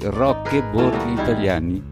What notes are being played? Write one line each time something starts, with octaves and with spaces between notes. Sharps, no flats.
D5
D#4
G#4 A#4 B4
E3 A3 F4
G3 B3 F#4 A#4
D#3 G3 E4 G#4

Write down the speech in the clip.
rocche, borghi italiani.